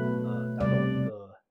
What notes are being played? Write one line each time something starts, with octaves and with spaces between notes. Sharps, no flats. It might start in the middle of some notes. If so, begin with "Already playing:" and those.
Already playing: B2 F#3 A3 B4
C3 G3 D5